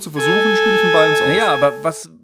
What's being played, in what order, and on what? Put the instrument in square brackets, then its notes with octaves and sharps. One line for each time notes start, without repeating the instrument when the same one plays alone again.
[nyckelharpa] A4 G#5